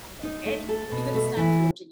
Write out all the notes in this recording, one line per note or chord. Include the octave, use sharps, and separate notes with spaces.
D#4
A3
A4
B2
A3
E3